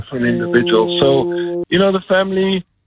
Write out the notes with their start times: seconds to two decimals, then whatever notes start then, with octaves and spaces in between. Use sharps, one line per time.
0.20 F3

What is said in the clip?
different individuals. So, you know, the family